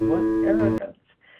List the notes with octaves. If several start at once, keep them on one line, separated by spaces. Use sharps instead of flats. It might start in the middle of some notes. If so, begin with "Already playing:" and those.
Already playing: A2
A2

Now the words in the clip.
What arrogance